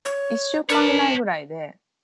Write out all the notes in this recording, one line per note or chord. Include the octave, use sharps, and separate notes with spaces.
C#5
D4 A#4 B4 C#5 A5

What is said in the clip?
1週間以内ぐらいで